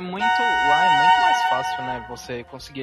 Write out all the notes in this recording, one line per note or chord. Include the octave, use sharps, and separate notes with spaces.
F#5 A#5